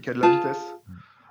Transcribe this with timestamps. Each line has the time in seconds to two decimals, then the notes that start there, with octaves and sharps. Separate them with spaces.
0.23 F4 G#4 A5